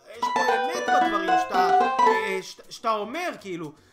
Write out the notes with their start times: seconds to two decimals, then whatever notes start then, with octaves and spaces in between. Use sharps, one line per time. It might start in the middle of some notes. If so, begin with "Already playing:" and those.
0.22 B5
0.36 A5
0.48 B4 G5
0.75 D5
0.88 F#5
1.01 E4
1.28 C5 F#5
1.54 G4 F#5
1.69 F#5
1.80 C5 G5
1.99 B5
2.06 A4 A5